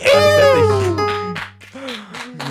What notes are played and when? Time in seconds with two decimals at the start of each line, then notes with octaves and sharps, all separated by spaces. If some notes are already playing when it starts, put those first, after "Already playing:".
0.13 G2 G#4
0.42 G#4
0.56 G2
0.70 C3
0.98 G#4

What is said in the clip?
Вот это хит.